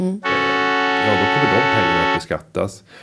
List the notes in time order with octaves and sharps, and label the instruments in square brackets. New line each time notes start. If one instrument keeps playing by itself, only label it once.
[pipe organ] C#4 F#4 A4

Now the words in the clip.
Eh, ja, då kommer de pengarna att beskattas